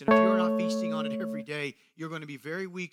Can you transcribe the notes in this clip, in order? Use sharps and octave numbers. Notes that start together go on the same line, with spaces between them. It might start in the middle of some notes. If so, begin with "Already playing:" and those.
A3 C#5